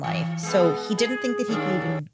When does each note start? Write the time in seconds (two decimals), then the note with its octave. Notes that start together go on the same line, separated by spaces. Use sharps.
0.04 E3
0.43 G#3 B3
0.98 G#4
1.48 D#2 C#4 D4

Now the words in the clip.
life. So he didn't think that he could even